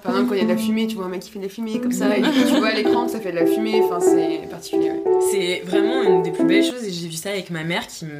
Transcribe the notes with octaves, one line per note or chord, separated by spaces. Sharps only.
B3
A3
B3
C4
B3
C4
B3 D4
E4 G4
E4 G4
F#4 A4
F#4
E4 G4
E4 G4
F#4 A4
E4 G4
G4
F#4 A4
C4 E4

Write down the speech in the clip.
Par exemple, quand il y a de la fumée, tu vois un mec qui fait de la fumée comme ça. Et du coup, tu vois à l'écran que ça fait de la fumée. Enfin, c'est particulier, ouais. C'est vraiment une des plus belles choses et j'ai vu ça avec ma mère qui,